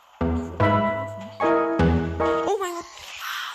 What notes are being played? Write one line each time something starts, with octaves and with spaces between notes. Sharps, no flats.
E2 E3
G#2 G#3 B4 E5 B5
E4 A#4 D#5 G#5 C#6
E2 E3
E4 A#4 D#5 G#5 C#6